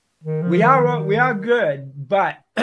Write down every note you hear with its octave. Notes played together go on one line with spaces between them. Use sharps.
D#3
F3
D#3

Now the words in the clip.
we are we are good, but